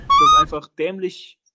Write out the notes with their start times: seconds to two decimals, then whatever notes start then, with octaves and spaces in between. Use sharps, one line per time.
0.10 C#6
0.18 D6
0.26 D#6